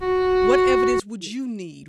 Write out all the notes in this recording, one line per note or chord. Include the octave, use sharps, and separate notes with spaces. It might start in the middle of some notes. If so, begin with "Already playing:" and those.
Already playing: F#4